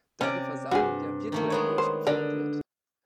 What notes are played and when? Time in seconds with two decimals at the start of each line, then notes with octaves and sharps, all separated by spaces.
0.21 C3 C#4 D5
0.71 G2 F#4 G#4
1.32 D#3 A3 A#3
1.50 G#3 B3 C#5
1.78 C5
2.07 D3 A#4 D5